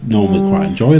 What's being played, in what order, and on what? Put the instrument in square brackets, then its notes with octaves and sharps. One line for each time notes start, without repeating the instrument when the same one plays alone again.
[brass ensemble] G3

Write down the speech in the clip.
normally quite enjoy